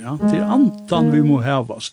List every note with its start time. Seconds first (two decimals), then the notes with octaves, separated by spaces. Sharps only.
0.20 G#3
0.95 A#3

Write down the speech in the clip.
ja, til andan vi må hevas,